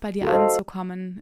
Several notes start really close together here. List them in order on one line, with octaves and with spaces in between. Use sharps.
F#4 A4 F5 C5 D#5